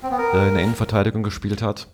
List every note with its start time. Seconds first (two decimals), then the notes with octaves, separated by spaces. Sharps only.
0.03 C4
0.11 B3
0.18 A#4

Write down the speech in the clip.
äh, in der Innenverteidigung gespielt hat.